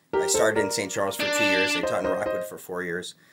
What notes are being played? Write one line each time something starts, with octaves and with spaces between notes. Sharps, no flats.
G4 A#4
A4 C5
A#4 D5
D4
C5 D#5
C5 D#5
C5 D#5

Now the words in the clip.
I started in St. Charles for 2 years. I taught in Rockwood for 4 years.